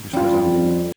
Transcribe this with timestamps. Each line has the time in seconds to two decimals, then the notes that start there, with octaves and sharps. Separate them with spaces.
0.13 G3 C#4 F4
0.43 F2